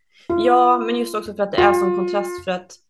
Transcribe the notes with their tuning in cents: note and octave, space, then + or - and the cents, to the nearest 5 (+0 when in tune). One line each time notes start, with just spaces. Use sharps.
F4 -25
F4 +25